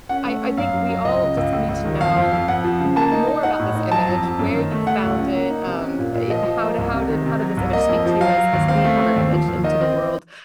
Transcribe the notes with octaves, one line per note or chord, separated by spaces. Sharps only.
C#4 F#5
A3
C#4
F#2 F5
F#3
F#3
C#2 D#5
C#3
C#2
C#2
C#2
D#3
F2 F5
F2
F2
F2 F#5
F3
C#3
A#3 A5
D#4
D#4
D#4 F#5
A2
D#4
F#3 A5
F2
F2
F#2
D#3
A3
A3 F#5
C#2
C#4
A#3
D#4
C3
C#4
A#2
A#2
F3 D#5
F3
A#3
C2
C3
D#3
C3
F#3
C2
A#3 D#5
F2
F3
F#3 F5
F#3
D#2
C4 F5
A3
C4
D#2
F3
D#2
D#3 D#5
C4
C4